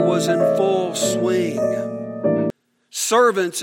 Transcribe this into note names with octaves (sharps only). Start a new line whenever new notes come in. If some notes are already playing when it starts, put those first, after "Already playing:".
Already playing: C3 E3 A3 C4 D5 E5
E5
C#5 D#5
A#2 F#3 A3 D5
D#5
D5
A2 E3 G3 A#3 D4 D5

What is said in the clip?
was in full swing. Servants